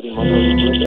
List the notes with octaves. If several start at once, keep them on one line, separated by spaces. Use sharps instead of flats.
C#2 F3 B3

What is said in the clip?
die manne uit die boot